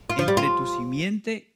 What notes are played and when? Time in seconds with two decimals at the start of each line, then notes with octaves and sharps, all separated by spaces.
0.10 F4
0.19 F3
0.28 G3
0.37 F4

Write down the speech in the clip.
entre tu simiente